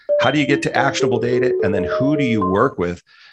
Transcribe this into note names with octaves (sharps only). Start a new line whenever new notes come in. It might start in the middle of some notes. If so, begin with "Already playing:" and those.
D5
G7
E4
C5
G4
A4
F#4
A4
D#5
D#5
A4
C6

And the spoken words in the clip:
how do you get to actionable data, and then who do you work with